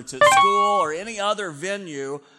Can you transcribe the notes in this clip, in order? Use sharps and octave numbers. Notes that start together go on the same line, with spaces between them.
D5
C6
G5
C#6